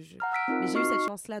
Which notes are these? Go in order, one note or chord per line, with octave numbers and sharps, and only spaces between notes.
F#5 A#5 F6
F#5 E6 B6 D7
C4 D#4 F4 A#4
D#4 F#4 D#5 C#6 F6 C7
C#6